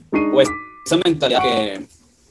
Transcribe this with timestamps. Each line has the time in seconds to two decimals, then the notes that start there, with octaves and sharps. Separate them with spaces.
0.12 G#3 D4 D#4 C#6 C7 D#7
0.45 D6 B6
1.37 F#5 C#6 D7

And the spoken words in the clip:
o esa mentalidad que,